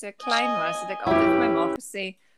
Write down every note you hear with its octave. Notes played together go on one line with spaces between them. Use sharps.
D#5 G#5
C#4 E4 G4 B4